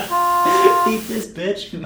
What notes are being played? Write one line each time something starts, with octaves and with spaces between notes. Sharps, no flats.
F4